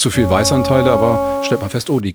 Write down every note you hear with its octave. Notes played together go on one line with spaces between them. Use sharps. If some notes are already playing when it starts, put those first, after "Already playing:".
F1 C#4